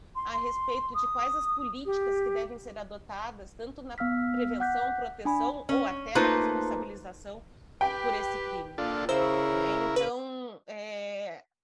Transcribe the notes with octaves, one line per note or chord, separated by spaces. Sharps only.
C6
C6
D#6
G4
B3 F5 E6 F6 B6
F#5 D6 F#6 G6 B6
D4 G#5 B5
C#4
A3 A#3 D#4 F4 B4 C5
G4 B4 G5
A#2 D4 F4 A4
C#3 E4 A#4 C5 E6
B4